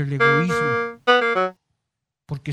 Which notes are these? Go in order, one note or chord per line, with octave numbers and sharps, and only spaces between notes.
A#3
A#3
B3
A#3
F#3